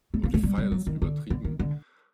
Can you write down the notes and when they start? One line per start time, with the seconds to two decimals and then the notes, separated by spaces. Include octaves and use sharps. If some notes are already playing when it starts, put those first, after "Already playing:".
0.14 A3
0.23 A#3
0.34 A3
0.43 G3
0.58 G3
0.72 F#3
0.87 D#3
1.02 D3
1.30 D3
1.44 D#3
1.59 D3